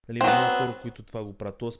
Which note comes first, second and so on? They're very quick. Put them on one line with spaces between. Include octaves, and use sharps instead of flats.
C4 F#3 B3